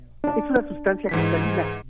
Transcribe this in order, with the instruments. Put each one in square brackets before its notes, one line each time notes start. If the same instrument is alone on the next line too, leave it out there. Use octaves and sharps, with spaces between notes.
[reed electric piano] D4
[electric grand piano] G#2 E3 B6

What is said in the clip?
es una sustancia cristalina